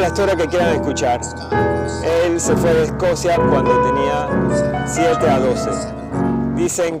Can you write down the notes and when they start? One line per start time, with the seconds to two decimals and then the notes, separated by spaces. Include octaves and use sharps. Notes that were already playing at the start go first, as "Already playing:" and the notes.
Already playing: E2 B2 G3
0.60 E2 B2 G3
1.52 E2 B2 G3 G#4
2.43 C#2 B2 F#3 A3 C#4
3.35 C#2 B2 F#3 A3 C#4 B4
3.66 B4
3.97 C5
4.27 C#2 B2 F#3 A3 C#4 C#5
4.50 D5
4.74 F#5
4.96 F5
5.09 D#5
5.19 C#2 B2 F#3 A3 C#4 E5
5.56 E5
5.66 D#5
6.11 C#2 C#3 F#3 A#3 C#4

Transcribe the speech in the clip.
la historia que quieran escuchar, él se fue de Escocia cuando tenía 7 a 12. Dicen